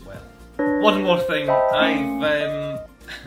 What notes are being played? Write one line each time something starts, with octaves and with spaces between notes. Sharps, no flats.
D4 B4 C#5 A#6
C5
C5 D#5 E5 G5 A5 B5
A3 A#3 C#4 C#7
D#5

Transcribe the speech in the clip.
well. One more thing, I've um,